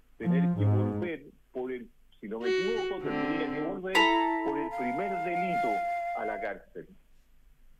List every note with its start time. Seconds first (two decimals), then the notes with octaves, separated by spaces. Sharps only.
0.23 F3
0.59 G#2
2.43 F#4
3.02 D3 C4
3.95 E4 A4 A#5 B5
4.71 F5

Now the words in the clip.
tener que volver por el, si no me equivoco, tendría que volver por el primer delito a la cárcel.